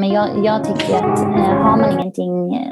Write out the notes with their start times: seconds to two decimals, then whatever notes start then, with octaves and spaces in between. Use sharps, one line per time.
0.10 F4
0.21 D#3 F#4
0.36 F4
0.49 F#3 C#4
0.64 D#4
0.79 G#2 D#4
0.93 G#4
1.03 F#4
1.07 G#2 G4
1.22 G4
1.37 G#1 F4
1.51 C#4
1.66 F#2 C#4
1.80 C#4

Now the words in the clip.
Men jag, jag tycker att eh, har man ingenting